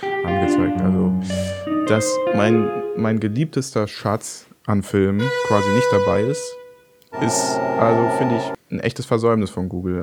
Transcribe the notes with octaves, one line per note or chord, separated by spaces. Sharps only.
G4
F4
D4
F#2
D5
D#4
C5
F4
G#4
B4
F#2 A2 C3 A#4 A5